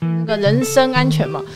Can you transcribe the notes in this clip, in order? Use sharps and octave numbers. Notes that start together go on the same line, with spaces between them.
E3
G#4
C#3
A4
D#3
G4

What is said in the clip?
那个人身安全嘛。